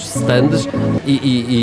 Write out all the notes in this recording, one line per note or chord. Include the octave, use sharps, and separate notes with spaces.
B2 A3 C#4 C#5
A2 E3 G#3 B3 C#4 C#5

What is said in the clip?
stands e,